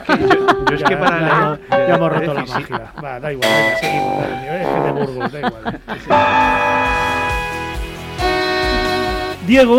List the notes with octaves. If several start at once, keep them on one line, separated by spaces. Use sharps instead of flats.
F#4 G4
C#5 G5
A2 E5
G1 G5
C#2
G#1 B4 D5 G#5 A5
D#4 F#4